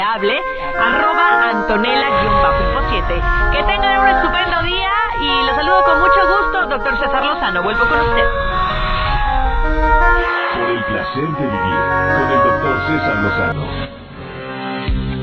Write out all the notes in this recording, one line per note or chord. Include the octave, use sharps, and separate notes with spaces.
C5
C5
C5
F4
G#4
F4
A#3
D#4
A#3
G#4
C#5
C#5
A#3
D#4
F#4
F4
F4
G#3
G#3
C4
G#3
F4
F5
F5
A#4
A#4
A#4
F#4
G#5
C#5
A#4
C#5
A#4
D#4
G#3
A#4
C#4
F4
F4
A#3
A#4
A#3
C#5
C#5
F#4
D#5
F#4
G#5
C4
A#4
D#4
A#4
F4
F4
C#5
C#5
C#5
F#4
F#4
C#4
A#4
C#5
F#4
D#4
C#5
D#4
F5
D#4
F5
A#3